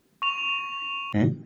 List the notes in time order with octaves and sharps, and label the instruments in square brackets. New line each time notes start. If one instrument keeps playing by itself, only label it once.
[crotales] C#6 F7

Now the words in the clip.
हैं?